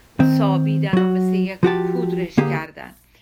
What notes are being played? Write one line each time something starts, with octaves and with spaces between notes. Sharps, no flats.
D#3 C4
F#3 F#4
F3 F#4 G4 A5
D3 A#3 G4 G#4